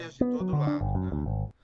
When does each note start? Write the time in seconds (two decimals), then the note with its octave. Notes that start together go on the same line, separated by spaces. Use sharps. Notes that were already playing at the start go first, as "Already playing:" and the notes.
0.21 B3
0.40 F#3
0.53 D3
0.67 D4
0.81 G1
0.95 F#2
1.12 D2
1.26 G#1